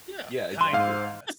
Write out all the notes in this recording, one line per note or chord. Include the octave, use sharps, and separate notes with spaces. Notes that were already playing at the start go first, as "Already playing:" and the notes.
C6
G#2 C5 F5 D6 E6